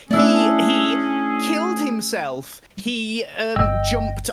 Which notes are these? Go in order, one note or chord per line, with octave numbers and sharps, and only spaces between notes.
A3 C#4 D4 E4 G#4 E6
G1 D#5 G5 E6